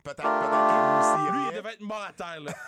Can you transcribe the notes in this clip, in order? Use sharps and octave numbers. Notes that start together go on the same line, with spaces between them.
A3 D4 F4 G4 A#4
A4
G4